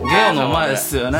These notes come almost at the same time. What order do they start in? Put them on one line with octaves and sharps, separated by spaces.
C#6 A#5 A5 G5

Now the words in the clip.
ゲオの前ですよね。